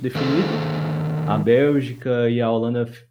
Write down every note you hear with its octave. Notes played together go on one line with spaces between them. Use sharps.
D3 D#3 A#3 G#4 A4 C5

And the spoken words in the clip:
definido, a Bélgica e a Holanda